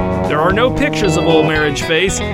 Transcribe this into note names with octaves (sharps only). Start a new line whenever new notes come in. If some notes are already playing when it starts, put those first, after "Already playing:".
Already playing: F#2 F#3
D#3
G2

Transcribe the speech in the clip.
There are no pictures of Old Marriage Face.